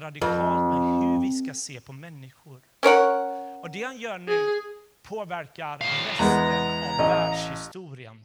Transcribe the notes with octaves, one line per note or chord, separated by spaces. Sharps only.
F2
C#4 A#4 C#5 F#5
G#4
A2 F5
E2 G#3 B3 A#5
A1 D#5